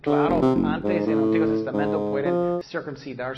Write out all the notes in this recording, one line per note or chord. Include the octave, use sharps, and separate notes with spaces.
D3
F1
C3
F#1
G#2
A2
G#2
F3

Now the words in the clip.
claro, antes en el Antiguo Testamento pueden circuncidar